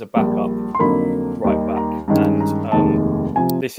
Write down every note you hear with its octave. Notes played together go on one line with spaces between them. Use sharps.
A#1 A#2 G3 A#3
C6
F2 D3 F#3 A#3 D#4 B5
D#2 D#3 G3 A#3 D#4
A#5
G2 D#3 G#3 C#4
A#5
F1 D#2 D#3 G#3 A5
C3 F3 G#5